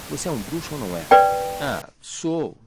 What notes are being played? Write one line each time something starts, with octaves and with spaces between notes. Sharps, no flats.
B4 D5 G5